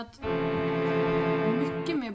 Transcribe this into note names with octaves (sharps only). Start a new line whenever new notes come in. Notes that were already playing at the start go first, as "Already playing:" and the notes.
C3 E3 F3 A3 C#4